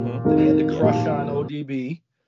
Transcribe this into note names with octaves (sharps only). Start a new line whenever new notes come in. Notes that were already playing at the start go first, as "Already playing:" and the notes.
Already playing: A#2 G3
F2 D#3 A#3 D#4 A#4
A#2 F3 A#3 G4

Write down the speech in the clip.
Mhm. Then he had the Yeah. crush on ODB.